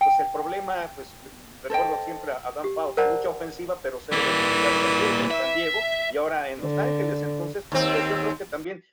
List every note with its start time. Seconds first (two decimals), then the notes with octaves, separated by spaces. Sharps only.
0.01 G5
1.70 A4 C5 D#5 G5
2.64 G4
2.97 A#4 C5 D5 F#5 A5 A#5
4.12 E3 G3 A#3
5.31 E5
6.60 D3
7.72 D#2 C4